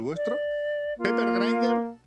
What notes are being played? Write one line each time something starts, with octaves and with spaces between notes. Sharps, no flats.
D5
A#3 F4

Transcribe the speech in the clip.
vuestro. Pepper Grinder,